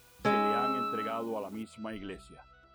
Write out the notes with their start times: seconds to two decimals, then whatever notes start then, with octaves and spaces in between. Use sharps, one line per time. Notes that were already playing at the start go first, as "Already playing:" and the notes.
0.25 G#3 C#4 E6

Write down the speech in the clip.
se le han entregado a la misma iglesia.